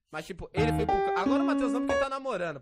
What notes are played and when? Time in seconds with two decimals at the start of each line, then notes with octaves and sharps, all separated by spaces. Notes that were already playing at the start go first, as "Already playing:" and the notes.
0.57 D#2
0.89 G4
1.26 C#4
1.89 C#5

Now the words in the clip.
Mas, tipo, ele foi pro. ca- Agora o Matheus não, porque tá namorando.